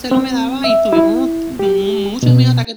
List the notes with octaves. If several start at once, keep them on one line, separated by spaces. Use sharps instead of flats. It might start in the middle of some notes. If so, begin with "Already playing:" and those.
C4
E5
E4
G4
B2